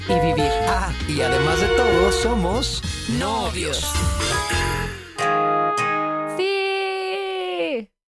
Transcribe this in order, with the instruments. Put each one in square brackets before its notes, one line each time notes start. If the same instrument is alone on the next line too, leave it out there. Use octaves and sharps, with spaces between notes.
[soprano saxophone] B4 [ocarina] F5
[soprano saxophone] A4 [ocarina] F5
[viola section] F4 F#4 A#4 F#5
[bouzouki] D4
E4 G4 G#4
[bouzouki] D#3 F3 G#3 [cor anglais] G#4
[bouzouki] D#3 G#3 D#4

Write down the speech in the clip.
y vivir. Ah, y además de todo, somos novios. ¡Sí!